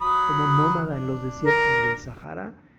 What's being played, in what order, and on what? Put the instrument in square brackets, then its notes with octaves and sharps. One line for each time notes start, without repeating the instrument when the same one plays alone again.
[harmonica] F#3 B5 D#6
D4
[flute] A#4